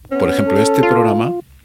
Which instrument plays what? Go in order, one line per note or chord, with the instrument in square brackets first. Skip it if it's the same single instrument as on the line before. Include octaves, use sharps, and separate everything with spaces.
[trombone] B3 [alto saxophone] C#4
[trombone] A4
[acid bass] F4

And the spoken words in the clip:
Por ejemplo, este programa,